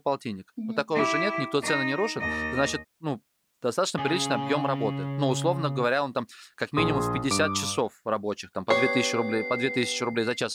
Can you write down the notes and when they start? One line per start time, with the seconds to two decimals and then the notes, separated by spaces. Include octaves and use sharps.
0.94 E4 G4
1.62 D#4
2.19 D#2 D#5
3.99 C#3 G#4
6.77 A#1 G#4 C6 D#6
7.31 G2 D6 D7
8.70 B3 D4 G4 C#5 C7